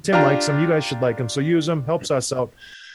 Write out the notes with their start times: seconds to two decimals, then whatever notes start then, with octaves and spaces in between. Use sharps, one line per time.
0.13 D4 F4 G4 A#5